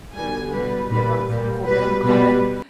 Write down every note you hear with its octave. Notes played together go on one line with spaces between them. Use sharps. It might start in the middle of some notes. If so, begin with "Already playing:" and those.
B2 G3 G#5
B2 G3 B4
A#2 G3 B4
A#2 G3
B2 G3 B4
B2 G3 B4